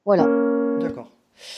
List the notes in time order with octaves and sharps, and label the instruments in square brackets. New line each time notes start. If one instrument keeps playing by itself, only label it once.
[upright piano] A#3 C#4